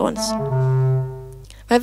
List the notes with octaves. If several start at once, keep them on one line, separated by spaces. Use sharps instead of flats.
A3
A3
C#3
C3